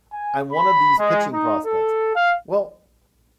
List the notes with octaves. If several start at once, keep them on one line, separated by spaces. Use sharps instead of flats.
G#5
B5
G#3
D#4
A4
F5